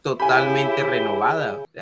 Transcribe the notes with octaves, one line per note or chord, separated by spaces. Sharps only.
C#3 E4 G4 G#5 B5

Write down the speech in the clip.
totalmente renovada.